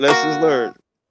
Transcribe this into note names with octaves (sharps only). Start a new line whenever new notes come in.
A#3 F#4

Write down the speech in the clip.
Lessons learned.